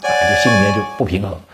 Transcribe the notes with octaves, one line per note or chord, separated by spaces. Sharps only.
C#5 D5 F#5 G#5
C#6